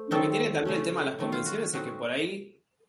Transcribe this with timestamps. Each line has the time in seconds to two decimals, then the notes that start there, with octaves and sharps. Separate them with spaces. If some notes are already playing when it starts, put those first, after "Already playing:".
Already playing: A3 C5
0.11 D#3 F#3 C4 D#4 A4
0.65 C#3 A3 C#4
1.19 D#3 F#3 A3
1.32 F4
1.46 F#4
1.73 C#3 F#3 A3 C4 D#4 F#4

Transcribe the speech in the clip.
Lo que tiene también el tema de las convenciones es que por ahí